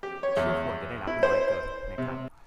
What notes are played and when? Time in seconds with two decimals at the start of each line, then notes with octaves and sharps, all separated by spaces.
0.03 G4
0.23 C#5
0.37 E2
1.07 E4
1.23 C5
1.98 C3